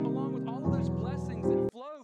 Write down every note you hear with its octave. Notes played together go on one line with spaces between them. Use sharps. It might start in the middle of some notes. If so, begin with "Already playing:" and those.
Already playing: C3 D#3 G3 A#3 D#4
E2 B2 F#3
A#2 G3 C4 D#4 G4